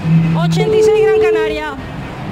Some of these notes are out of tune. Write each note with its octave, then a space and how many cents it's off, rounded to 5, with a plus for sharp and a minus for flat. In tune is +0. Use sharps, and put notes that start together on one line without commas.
E3 -10
A4 -25